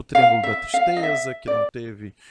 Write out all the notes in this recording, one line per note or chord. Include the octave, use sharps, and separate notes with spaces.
F5
E5
F5
D#5
E5
D5